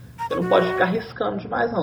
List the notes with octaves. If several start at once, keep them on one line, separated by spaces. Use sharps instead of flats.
A#5
C#5
F#4